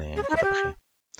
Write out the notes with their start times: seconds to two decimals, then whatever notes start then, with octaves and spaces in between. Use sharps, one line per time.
0.16 G#4
0.23 C#5
0.30 D#4
0.36 E5
0.43 G4